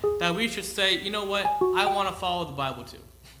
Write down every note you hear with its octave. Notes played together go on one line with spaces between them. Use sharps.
G#4
B6
G#5
F#4
G5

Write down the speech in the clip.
that we should say, you know what, I want to follow the Bible too.